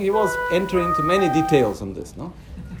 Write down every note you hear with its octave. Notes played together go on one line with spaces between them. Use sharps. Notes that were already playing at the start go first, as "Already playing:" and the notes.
B4
D#5
G5